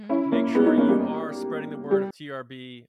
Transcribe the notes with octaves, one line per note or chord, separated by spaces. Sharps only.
C#4 E4
A#3 C#4
G#3 B3
B3 D#4
A#3 C#4
G3 A#3
G3